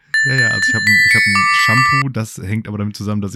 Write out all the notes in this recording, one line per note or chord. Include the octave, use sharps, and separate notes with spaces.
A6
A6
A6
B6
C#7
D6
B6
D6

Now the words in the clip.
Ja, ja, also ich habe ich hab ein Shampoo, das hängt aber damit zusammen, dass